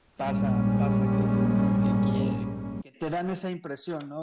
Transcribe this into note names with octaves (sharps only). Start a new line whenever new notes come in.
A#1 G#2 G3 G#3 A#3 C#4